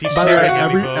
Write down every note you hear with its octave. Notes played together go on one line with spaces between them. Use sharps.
D5
D#5
E5
F5
F#4 F#5